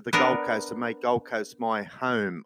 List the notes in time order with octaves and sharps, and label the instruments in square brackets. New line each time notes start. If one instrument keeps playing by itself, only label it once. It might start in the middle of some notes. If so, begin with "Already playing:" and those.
[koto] B3 D4 A#4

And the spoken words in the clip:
the Gold Coast and made Gold Coast my home.